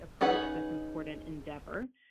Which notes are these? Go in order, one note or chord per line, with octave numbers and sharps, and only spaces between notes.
C#4 D#4 G#4 B4 F#5